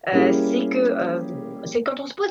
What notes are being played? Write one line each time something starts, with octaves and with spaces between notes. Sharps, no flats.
G3 A#3 C#4 E4 G4 G#4